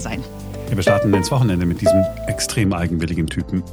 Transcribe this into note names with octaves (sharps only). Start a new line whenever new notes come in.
D5
A#4
E5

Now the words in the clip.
sein. Wir starten ins Wochenende mit diesem extrem eigenwilligen Typen.